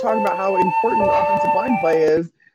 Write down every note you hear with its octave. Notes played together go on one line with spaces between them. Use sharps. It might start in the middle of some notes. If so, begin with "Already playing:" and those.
Already playing: C5
A5
D5
G5